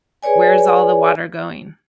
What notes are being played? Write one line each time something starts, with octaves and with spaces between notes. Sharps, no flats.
G#4 B4 C#5 D5 G#5